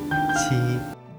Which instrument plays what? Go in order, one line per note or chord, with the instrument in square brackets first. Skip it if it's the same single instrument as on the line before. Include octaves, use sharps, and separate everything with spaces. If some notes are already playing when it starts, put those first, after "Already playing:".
Already playing: [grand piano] F2 D#3 G#3 D4
D#3 G5 G6
G6
F5 F6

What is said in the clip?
七、